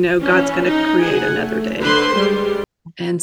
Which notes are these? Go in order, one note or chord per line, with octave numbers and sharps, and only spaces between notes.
E3 C#4
D#4
G#4 F#5 G#5
A3
D3 B4 C5 C6
G3 G#3